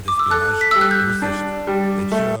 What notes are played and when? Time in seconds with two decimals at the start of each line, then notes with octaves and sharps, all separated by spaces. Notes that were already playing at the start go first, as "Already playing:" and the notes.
0.08 D6
0.19 E6
0.30 A4 F#6
0.61 B6
0.71 G3 E6
0.81 F#6
0.91 G6
1.22 D4
1.67 G3
2.12 A3